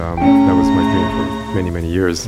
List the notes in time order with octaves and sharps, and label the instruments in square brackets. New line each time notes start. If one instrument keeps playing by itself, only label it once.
[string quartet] A2 C#3 A#5 [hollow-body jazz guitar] C#4 G5